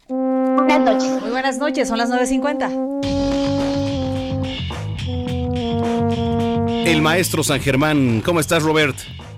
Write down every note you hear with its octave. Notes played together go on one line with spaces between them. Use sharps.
C4
C4
C#4
C4
B3
A#3
A#3